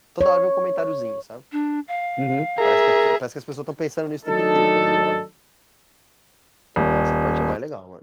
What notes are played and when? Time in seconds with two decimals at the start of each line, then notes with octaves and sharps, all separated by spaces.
0.21 C#5
1.52 D4
1.88 F5
2.58 G#4 A#4 E5 A#5
4.26 D#3 F#3 A3 D4 D#4 A4
6.76 D#1